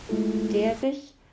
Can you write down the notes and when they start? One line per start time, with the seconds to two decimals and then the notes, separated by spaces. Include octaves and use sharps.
0.09 G#3 A3 E4 F4 A4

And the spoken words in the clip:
der sich